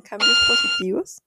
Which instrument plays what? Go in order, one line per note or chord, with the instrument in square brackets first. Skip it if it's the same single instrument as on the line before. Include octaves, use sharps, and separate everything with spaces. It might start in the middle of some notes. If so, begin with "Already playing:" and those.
[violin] F6